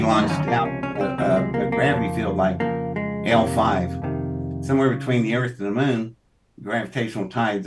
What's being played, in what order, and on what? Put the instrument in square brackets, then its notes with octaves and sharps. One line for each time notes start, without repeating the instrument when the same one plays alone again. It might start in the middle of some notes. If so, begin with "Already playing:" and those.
Already playing: [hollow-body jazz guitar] F#2 D#3
D#4
C#4
C#2 C3 F3 A#3
C#4
C#4
C#4
C4
C#2 C3 F3 C4
G#3
A#3
A#3
F2 C#3 F3
F2 C#3 F3 A#3
G#3
F2 C3 D#3 A#3
F2 C3 D#3
C#3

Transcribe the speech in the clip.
launched wow. out a, a, a gravity field like L5, somewhere between the Earth and the Moon, gravitational tides